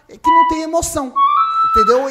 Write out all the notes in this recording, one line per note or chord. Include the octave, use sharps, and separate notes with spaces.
B5
C#6
D6
E6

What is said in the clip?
que não tem emoção. Entendeu?